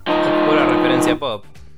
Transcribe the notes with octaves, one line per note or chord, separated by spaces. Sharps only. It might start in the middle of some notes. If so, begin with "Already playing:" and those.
F3 D#4